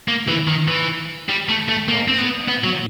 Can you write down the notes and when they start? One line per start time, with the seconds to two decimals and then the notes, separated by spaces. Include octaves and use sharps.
0.08 A#3
0.28 E3
0.48 D#3
0.68 E3
1.29 G3
1.49 A3
1.68 A3
1.88 A#3
2.08 C4
2.18 B3
2.48 B3
2.64 F#3